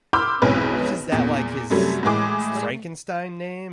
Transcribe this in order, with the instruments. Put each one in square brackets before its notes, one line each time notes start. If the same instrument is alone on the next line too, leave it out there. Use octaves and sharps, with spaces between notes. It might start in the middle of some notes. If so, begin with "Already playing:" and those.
[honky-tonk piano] B5 C6 D6 E6 F6 G6
B1 F2 G#2 E3 C#4 B4
E2 A#2
F#2 C3 F#3 G3 A3
A2 E3 G#3 G#4 D6